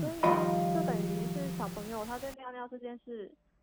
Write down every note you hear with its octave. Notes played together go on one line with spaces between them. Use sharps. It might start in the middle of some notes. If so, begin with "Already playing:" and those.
D#3 F3 G3 F4 D#5 B5